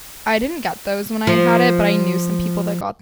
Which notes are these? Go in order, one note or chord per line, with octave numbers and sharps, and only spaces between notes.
F3